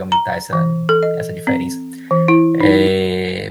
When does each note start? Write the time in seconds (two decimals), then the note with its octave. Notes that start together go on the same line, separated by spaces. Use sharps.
0.12 A#5
0.53 E3
0.89 A4
1.03 D#5
1.47 C4
2.11 E3
2.28 E4
2.61 D#4